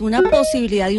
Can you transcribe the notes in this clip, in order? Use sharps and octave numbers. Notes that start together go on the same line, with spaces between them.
F#4
A4
D#5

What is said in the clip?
una posibilidad y